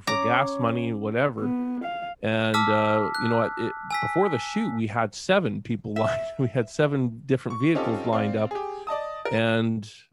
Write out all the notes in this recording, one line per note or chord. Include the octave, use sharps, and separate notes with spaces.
C#4 C#5 A#5 D6
B3
F5
A5 D6 E6 F6 B6
F#6
G#5 E6 B6
E5
C#6
C4 C#4 D#4 F4 G4 A4
C4 D5 F5
G4 G#4
D5 D#5 A5 D#6
A#4